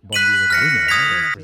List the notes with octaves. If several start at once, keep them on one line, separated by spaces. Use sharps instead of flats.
F#6 B6 D#7 F#7
F6 A#6 C#7
D#6 G#6 B6 F7